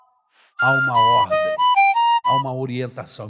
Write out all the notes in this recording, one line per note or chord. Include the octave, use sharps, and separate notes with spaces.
F6
B5
D#5
B5
G5
A#5
B5